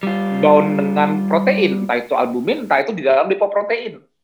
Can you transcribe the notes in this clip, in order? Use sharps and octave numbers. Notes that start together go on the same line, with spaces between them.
G3 F4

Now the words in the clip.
bound dengan protein, entah itu albumin, entah itu di dalam lipoprotein.